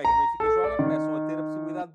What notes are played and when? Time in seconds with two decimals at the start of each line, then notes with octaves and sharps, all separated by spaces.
0.05 A#5
0.40 A4
0.64 D5
0.79 D#3